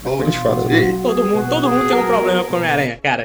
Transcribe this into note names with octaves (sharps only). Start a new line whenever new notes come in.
B2 F4
F#4
F#3
B3 G#4
B2 F#4
F#4 G#4
F#3 A#4
B3
B2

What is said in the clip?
A gente fala. Né? Todo, mundo, todo mundo tem um problema com o Homem-Aranha, cara.